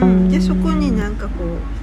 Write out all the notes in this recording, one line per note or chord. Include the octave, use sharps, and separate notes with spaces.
F#3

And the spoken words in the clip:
うんでそこになんかこ